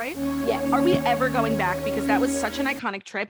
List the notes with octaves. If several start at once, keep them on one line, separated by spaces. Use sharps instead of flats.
D#2 C#4 C#5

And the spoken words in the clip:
right? yes. Are we ever going back? Because that was such an iconic trip.